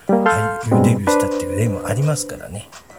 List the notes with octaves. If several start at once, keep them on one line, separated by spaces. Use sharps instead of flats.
G3 A#3
A4 F5 C6 F6 G6
G2 B2 G3 G#3 C4
D4 B4 C5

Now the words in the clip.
俳優デビューしたっていう例もありますからね。